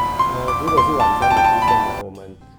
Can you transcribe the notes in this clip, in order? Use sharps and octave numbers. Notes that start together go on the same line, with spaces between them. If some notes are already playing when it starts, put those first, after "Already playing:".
Already playing: E1 D2 B5
C6
D6
D6
C6
A5
G5
A5
G5
A5
B5
A5